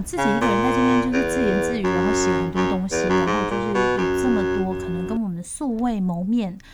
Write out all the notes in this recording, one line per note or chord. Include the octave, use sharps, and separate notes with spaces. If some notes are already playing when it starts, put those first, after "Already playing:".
C#3
A#2
E2
F#2
F#2
E2
F#2
G#2
A#2
B2
F#2
F#2